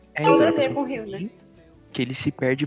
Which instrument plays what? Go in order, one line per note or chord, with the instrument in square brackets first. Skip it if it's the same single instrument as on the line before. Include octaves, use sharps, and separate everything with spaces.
[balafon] E4 G#4 B4 A5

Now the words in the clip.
É, então era pra ser um Rio, né? pinguim que ele se perde e